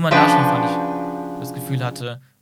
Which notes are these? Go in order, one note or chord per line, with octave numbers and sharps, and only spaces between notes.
C#3 F3 D4 F#4 B4 G5